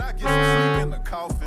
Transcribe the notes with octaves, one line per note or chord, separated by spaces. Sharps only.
D3 C4 C#4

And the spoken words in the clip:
I get some sleep in the coffin.